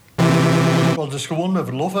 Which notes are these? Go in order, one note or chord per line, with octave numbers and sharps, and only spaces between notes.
C3 E3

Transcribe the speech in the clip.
Ik was dus gewoon met verlof.